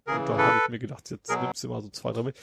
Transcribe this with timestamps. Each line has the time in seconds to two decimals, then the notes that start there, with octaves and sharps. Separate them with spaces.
0.07 C#3 E3 G#4 A#4
0.38 A4 B4
1.29 B2 F#3 G#4 A#4